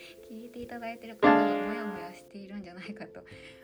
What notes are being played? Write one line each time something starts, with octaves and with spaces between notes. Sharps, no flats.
G#3 D4 F5 A5